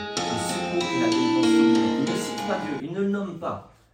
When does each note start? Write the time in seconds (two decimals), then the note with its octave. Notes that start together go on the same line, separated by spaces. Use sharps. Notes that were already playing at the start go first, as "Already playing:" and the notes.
Already playing: G#3
0.17 F2
0.49 C4
0.80 E4
1.12 D4
1.43 A#3
1.75 G#2
2.07 G#3
2.38 G2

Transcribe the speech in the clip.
le secours et la délivrance surgiront. Il ne cite pas Dieu, il ne le nomme pas,